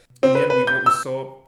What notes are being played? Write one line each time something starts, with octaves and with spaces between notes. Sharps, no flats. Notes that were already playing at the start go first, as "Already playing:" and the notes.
C4
B4
B4
G6
E6